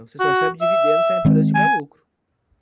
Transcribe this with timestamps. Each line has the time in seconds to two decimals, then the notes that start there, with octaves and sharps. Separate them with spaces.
0.20 F#4
0.62 E5
1.25 D#3 G#3 C4
1.55 G#5